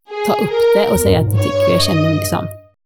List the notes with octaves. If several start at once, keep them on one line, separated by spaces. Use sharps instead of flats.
G#4
A#4
E2
G2
A#2
G#2
G2 C#5
D#5